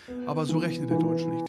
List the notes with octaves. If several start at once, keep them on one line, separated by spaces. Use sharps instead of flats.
B3
E3
E3